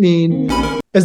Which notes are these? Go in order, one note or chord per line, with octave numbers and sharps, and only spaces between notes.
D#3 A#3 C4
A1 C#4 B5 C#7
A#4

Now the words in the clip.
mean is